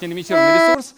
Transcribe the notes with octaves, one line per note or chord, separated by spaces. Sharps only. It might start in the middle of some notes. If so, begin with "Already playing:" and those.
E4